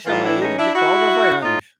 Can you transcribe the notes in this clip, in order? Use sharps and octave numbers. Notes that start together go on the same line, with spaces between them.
A2 E3 D#4 F4
D4 E4
C#4 D#4
D4 E4
E4 F#4
A2 D#4 F4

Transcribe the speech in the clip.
chamar ele de Cláudio Havaianas.